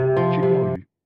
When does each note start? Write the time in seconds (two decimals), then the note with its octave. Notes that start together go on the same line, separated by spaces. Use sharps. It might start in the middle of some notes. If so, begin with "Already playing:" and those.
Already playing: C3
0.17 F3
0.43 C3